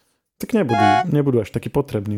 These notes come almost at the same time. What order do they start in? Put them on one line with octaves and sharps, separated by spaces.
G#5 F5 F#4 F#5